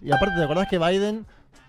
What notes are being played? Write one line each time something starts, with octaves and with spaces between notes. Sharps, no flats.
G5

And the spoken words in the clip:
Y aparte, ¿te acordás que Biden